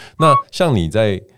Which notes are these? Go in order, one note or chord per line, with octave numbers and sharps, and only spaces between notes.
C#6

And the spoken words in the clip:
那像你在。